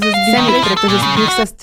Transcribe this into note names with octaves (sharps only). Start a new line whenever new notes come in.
D#5
F5
D#3
E4
F3
A4
A#2
C#3
D#3
F#4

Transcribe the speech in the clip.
zase, když Chcem budeš... ich, protože z nich se